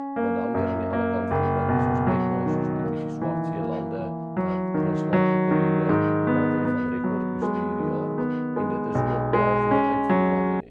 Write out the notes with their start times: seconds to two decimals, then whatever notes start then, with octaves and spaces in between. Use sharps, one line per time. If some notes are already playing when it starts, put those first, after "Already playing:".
Already playing: C#4
0.16 A#3
0.55 F#2
0.93 A#3
1.31 F#1
1.69 B2
2.07 F#3
2.46 D#3
2.83 A#3
3.21 E3
3.60 A#3
3.98 E3
4.37 F#3
4.74 D#3
5.13 F#3
5.51 D#3
5.89 G#2
6.27 B3
6.65 B3
7.04 F#3
7.42 G#3
7.80 D#3
8.18 B3
8.56 G#3
8.95 B1
9.33 G#3
9.71 C#4
10.09 F#3